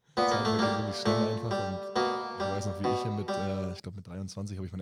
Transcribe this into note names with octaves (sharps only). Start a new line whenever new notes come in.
A#2 B3
A#3
A3
G3 A#3
A#2 A3
G3
B2 A#3
G3
B2
G3